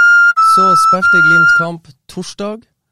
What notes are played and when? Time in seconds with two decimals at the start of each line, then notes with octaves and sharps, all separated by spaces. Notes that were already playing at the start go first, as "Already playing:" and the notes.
Already playing: F6
0.37 E6
1.02 F6